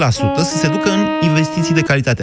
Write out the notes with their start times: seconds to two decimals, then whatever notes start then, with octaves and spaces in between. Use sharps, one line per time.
0.16 C#4
0.51 D#4
1.56 E4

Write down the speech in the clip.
să se ducă în investiții de calitate.